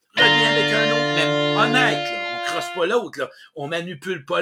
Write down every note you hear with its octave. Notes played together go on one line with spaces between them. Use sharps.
D3 F4 D5 A#5 A#6 G7